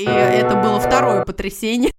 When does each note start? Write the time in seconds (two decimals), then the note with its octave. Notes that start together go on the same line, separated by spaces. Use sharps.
0.06 B2 B3 F#4
0.44 A4
0.82 B2 B3 D5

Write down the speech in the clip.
и это было второе потрясение.